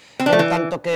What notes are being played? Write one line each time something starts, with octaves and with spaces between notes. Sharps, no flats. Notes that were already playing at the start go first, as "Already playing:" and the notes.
C4
D4
A3
E3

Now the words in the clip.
En tanto que...